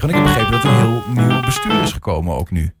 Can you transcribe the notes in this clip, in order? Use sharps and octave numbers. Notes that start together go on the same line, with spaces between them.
G2 D3 F#3 D4
F#4
G4
G4
G2 D3 F#3 G#4
G#2 E3
G4
G4
G#4
G#2 E3 A4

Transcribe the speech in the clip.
Want ik heb begrepen dat een heel nieuw bestuur is gekomen ook nu.